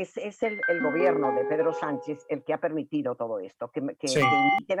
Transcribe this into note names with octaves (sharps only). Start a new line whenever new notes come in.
C7
G6
C4
G#4
G#5
B4
B4
G5 D6 C7 F#7